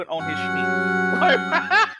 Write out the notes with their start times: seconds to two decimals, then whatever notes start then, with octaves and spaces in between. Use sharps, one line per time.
0.19 G2 F#3 C#4 F#5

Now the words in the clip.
it on his schmeat." Like,